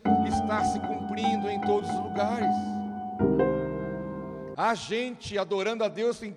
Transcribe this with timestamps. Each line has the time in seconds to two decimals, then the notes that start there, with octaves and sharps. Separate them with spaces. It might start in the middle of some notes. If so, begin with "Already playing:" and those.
0.05 F#2 D3 A3 F#5
0.32 G5
0.58 F#5
0.84 F#5
1.24 G5
1.63 F#5
1.89 F#5
2.16 F#5
2.41 F#5
3.19 C2 C3 D#3 G3 A#4
3.39 C5